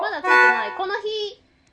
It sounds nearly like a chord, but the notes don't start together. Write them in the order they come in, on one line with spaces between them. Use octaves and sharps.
F#4 B4 A5